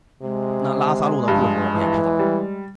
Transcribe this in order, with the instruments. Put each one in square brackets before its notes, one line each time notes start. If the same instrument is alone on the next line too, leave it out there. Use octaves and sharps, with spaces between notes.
[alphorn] C3 [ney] G#3
[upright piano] G2 F3
[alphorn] E3
[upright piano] G3